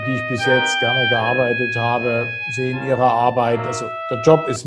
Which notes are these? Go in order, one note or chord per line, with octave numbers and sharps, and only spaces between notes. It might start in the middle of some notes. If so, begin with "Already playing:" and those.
Already playing: D#5
D#3 F#3 B3 D#4 G5
G#2 D#3 G3 C4 G#5
F3 A3 C4
D#3 G#3 C#4 F4 A5
D#3 F#3 A#3 E5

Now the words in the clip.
die ich bis jetzt gerne gearbeitet habe, sehen ihre Arbeit, also der Job ist